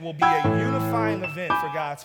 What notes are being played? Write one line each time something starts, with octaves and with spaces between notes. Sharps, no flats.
F#5 G5 B5 E6 G#6
A2 E3
E7
G#5 B5 D6 G6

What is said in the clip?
will be a unifying event for God's